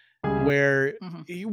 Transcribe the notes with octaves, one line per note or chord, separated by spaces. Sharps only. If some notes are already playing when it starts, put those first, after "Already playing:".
C#2 C#3 G3 G#4 G#5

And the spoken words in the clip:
where mm-hmm.